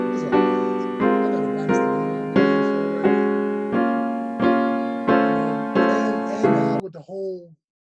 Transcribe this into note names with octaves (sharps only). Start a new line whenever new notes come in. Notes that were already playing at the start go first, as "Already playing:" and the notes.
Already playing: G3 B3 D4 F#4
G3 B3 D4 F#4
G#3 C4 F4 A#4
G#3 C4 F4 A#4
G#3 C#4 F#4
G#3 C#4 F#4
A#3 C#4 F4
A#3 C#4 F4
A3 C#4 F4 A4 C5
A3 C#4 F4 A4 C5
C#3 E3 A3